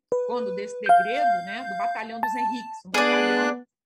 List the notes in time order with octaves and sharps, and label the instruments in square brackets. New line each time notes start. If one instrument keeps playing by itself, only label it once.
[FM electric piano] B4
F5 G6
A5
[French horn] B3 [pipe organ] D4 F#6 [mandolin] G#4 D5